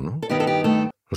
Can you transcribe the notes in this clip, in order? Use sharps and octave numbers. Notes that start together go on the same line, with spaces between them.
A4
G2 D#3 G3 B3 D#4 G4
A4
G4
A3 A4